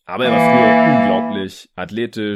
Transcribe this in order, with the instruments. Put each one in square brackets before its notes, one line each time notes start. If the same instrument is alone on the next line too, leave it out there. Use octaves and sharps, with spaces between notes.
[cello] E3 [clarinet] A#3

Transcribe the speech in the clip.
Aber er war früher unglaublich athletisch,